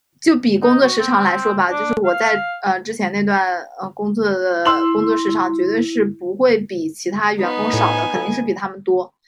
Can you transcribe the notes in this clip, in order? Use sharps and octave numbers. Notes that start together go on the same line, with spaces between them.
D#4
F#4
C4
D4
F5
E4 C6 E6 F#7
B3 D#4
A2 F#4 G#5
F4 A4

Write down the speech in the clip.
就比工作时长来说吧，就是我在呃之前那段呃工作的工作时长绝对是不会比其他员工少的，肯定是比他们多。